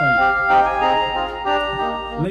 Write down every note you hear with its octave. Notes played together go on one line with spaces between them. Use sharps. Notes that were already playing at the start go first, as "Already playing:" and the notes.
Already playing: F5
C4 G4
C4 D#4 G4 G5
G#5
C4 D#4 G#4 A#5
C4 F4 G#4
D4 G4 A#5
A#3 D#4 G4
A#3